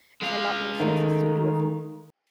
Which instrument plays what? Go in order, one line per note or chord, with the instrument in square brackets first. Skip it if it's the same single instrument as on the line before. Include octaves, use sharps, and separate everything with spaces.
[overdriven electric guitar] G#3 F5
[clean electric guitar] D#3 [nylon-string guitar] A3 D#4